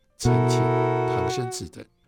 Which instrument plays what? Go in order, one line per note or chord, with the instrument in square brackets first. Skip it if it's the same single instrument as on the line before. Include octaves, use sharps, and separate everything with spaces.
[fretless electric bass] B2 [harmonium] E4 A4 A#4 [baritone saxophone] F#4